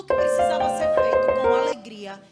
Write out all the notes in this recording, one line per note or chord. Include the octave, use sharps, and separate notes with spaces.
C5
D5
F5
G5
D#5
C5
C5
C5
A#4